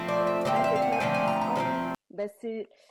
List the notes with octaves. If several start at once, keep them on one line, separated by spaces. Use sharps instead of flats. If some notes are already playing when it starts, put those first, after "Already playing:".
Already playing: F3 A3 C4
D5
E5
D3 F3 A3 C4 E5
F5
E5
F5
F#5
G#5
D3 F3 A3 C4 G5
G#5
A#5
A#5
D3 F3 A3 C4